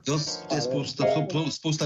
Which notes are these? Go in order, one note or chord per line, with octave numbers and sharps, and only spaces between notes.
C#3 G3 D5
D2 D#3 F3 B4 C#5 F#5
G#4 A#4 D#5 F5 F#5 G#5
E4 C#5